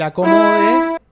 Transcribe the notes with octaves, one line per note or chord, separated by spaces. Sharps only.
E4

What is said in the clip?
acomode,